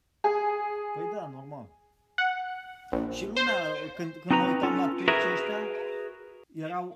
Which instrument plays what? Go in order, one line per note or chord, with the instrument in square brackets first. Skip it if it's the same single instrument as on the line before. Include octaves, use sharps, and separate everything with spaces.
[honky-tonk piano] G#4
[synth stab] F#5
A#1
C5
[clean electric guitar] C4 D#4 F#4 B4 A#5
C#4 F4 A4
F#4 G#4 A#4 B4 E5